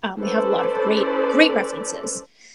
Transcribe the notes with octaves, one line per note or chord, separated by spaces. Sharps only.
C#4 E4 A4 B4 C5 D5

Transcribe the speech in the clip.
Um, we have a lot of great, great references.